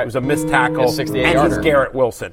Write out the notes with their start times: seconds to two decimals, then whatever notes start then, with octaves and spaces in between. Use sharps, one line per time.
0.23 D#3 E3 B4
1.05 C2 C3 G#3 E4 G#4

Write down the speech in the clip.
It was a missed tackle. 68 and he's yarder. Garrett Wilson.